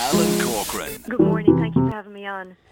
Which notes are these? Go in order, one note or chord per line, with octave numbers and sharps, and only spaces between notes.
F3 G#3
E3 G3
C3 E3
C3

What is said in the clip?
Alan Corcoran. Good morning. Thank you for having me on.